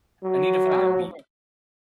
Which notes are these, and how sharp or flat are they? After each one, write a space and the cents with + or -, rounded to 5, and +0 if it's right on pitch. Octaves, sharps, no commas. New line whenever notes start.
F#3 +10